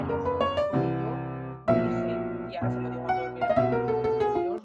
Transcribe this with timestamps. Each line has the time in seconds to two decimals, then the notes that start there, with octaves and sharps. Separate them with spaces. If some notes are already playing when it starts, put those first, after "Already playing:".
Already playing: F#1 E2 C#3
0.09 A#4
0.25 B4
0.41 C#5
0.57 D5
0.73 C2 C3 E3
1.68 B1 A#2 F3 E5
2.61 B1 B2
3.09 F#5
3.41 F5
3.49 D#5
3.56 C2 B2 E5
3.72 A#4
3.88 A4
4.04 A4
4.20 G#4
4.35 F4